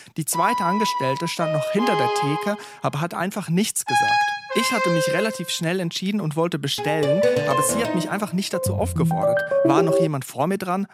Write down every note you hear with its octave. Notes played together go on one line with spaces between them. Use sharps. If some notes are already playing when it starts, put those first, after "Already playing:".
B5
D#5
G#4 C6
G#5
C5
G#4
D5
B3
D3
C5
E2
D#4
C5
G2
F2
E3
G5
D5
G6
C#5
E4
G4
C#5